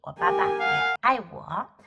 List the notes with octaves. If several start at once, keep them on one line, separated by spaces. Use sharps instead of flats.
G4 A#4 G#5
F5 F#5